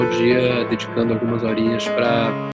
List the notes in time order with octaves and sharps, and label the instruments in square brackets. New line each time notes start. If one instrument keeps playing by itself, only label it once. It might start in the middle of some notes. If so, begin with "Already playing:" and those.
Already playing: [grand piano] F3 A4 B4
F3
G#3
A2
A2
F3
G#3
A2
G#3
G#3
G#3
C#3
G#3